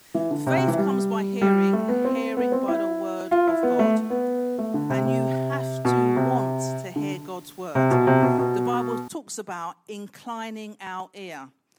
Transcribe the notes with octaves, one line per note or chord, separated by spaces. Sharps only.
E3
D3
C3
C3
E3
G3
G3
A3
B3
C4
B3
C4
E4
F4
E4
B3
A3
B3
A3
D3
C3
C3
B2
C3
D3
C3
B2
C3
B2
B2